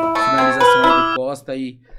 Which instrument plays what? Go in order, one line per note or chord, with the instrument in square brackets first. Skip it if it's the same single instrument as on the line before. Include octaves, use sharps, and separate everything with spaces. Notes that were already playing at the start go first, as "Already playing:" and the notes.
Already playing: [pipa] E4
A3
[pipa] C4 [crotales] G#6
[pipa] B4
[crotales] F6
[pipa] E4
[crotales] D6
E6